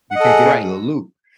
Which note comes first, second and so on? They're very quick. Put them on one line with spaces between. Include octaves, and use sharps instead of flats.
F#5 D#5 A4 G#4